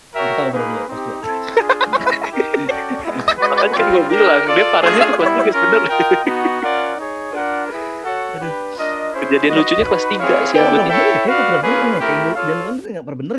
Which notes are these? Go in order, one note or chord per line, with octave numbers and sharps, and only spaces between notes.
F#4 A#4 C#5 E5 G5
A#3 D#4 G#4 B4
C4 D#4 G4
C4 E4 A4
D4 F4 G#4
G#3 C#4 E4
D#4 G4 A#4
C#4 F#4 A4 D5 G5
G#3 B3 E4
G#3 C#4 F#4 B4
G3 C4 F4
D4 G4 A#4
F4 A4 D5
A3 D4 F4 G#4
G3 B3 E4
C#4 F4 A#4
F4 A#4 D#5 G5
B3 D#4 F#4
C#4 F4 A#4 D5 F#5
D#4 G#4 C#5
D4 F4 A#4 D5 F#5
E4 G#4 B4
F#4 A4 C#5 F#5
D4 G4 B4
D4 F4 A#4 D#5
C#4 E4 G#4 C5
F#4 B4 D#5
D#4 F#4 B4
C4 E4 G#4 C#5 F5
B3 E4 A4 D5 G5
E4 A4 C#5 E5 G5
F#4 B4 D5 F5
A#3 C#4 F4 G#4 B4
A3 C4 E4 G4 A#4
F4 A4 C#5 F5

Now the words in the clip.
Kita ngobrol dulu kelas 2. Makanya kan gue bilang, dia parahnya tuh kelas 3 sebenernya. Aduh. Kejadian lucunya kelas 3 si Kayaknya nggak Abut pernah itu. bener ya, kayaknya nggak pernah bener mana ya, kayak gue dan tuh nggak pernah bener